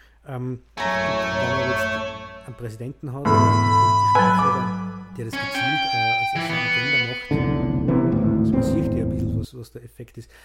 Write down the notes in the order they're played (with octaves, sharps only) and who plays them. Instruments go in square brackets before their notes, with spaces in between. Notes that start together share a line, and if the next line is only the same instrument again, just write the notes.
[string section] A1 F#2 [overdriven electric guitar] A3 [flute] C#5 [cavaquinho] G#5 A#5
[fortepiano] E2 D3 [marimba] G#2 [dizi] B5
[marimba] F#3 E6 [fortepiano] B4 G#5
[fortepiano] D6
[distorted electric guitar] C#4
G5
E3
B3
[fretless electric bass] F1 B1 E2 D3
C3 E3 B3
G#1 D2 A2
D1 G#1 E2 C4